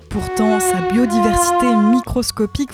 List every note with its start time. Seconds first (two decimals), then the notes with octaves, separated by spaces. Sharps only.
0.19 F#4
1.07 F4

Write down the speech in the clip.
Pourtant, sa biodiversité microscopique